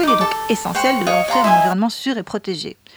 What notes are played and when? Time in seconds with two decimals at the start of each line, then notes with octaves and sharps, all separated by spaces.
0.03 D#4 D6
0.21 A4
0.75 C5 C#5 F#5 G5
1.07 C#5 D#5 F5
1.28 C#5 F5 A#5 C6
1.44 E4 D#5 E5 G#5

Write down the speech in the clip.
il est donc essentiel de leur offrir un environnement sûr et protégé.